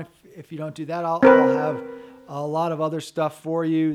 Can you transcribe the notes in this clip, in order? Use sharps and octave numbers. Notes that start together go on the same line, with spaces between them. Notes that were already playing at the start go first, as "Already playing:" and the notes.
C4 A#4 B4